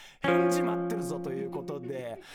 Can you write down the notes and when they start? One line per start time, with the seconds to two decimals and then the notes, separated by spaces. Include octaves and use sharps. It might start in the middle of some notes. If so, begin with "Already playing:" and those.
0.24 F3 C#4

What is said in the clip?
返事待ってるぞということで。